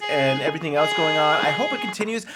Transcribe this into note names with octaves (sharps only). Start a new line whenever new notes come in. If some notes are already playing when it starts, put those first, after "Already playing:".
Already playing: G#4
G#4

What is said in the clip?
and everything else going on. I hope it continues,